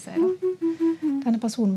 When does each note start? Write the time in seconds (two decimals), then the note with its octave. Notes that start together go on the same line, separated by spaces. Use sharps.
0.16 E4
0.23 F#4
0.42 F#4
0.61 E4
0.80 E4
1.02 D#4
1.09 C#4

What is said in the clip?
seg. da. Denne personen